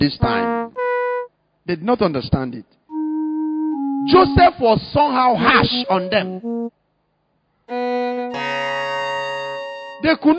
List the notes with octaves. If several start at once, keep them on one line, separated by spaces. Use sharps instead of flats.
A#3
B4
D#4
C#4
A#3
A#4
B3
C#5
F#3
A#3
B3
C#3 A#5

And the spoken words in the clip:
this time. They did not understand it. Joseph was somehow harsh on them. They could